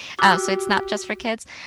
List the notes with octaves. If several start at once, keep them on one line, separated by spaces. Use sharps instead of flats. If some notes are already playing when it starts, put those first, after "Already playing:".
F#4 G4 D6 E6 F#6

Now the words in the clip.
Uh, so it's not just for kids.